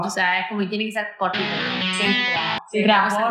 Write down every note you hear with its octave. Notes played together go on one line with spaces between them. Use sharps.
G#2 C#3
B1
F#3
B3
E3 A3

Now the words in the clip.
O sea, es como que tiene que ser cortito el vuelo. Sí. Como, Sí, si vamos a transbordo.